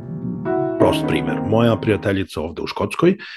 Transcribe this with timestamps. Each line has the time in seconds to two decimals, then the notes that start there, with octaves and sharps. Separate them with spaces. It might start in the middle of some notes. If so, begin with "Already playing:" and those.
Already playing: C2 A#2 G3
0.45 E4 F#4
0.80 D#2 D#3 G#3 C#4 D#4
1.03 B3 C#4
1.27 A#3 C4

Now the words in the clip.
prost primer. Moja prijateljica ovde u Škotskoj